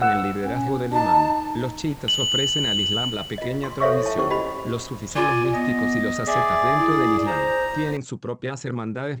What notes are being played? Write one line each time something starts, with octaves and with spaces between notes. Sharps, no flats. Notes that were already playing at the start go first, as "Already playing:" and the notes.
F#5 E6
C#4
D#4 A5
F#7
F4 D#5
C6
A4 C5 C#5 E5 F5 C#6
E4 A5
C#4 E4 G4 C5 C#6
F#4 G4 C5 D#5 B5
F4 D5 G#5
B3 D#5
G#4 D5 E5
E4
C5 A#5